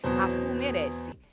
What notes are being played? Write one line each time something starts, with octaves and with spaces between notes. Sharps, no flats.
E2 B2 F#3 C5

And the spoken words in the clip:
A full merece.